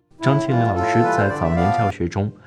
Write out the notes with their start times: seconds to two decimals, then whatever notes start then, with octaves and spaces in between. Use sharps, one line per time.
0.20 A2 E4
0.48 E3 G3 F4
0.74 A2 F4 A4
1.02 E3 G3 B4
1.17 C5
1.28 D3 D5
1.43 E5
1.55 F3 B3 D5 F5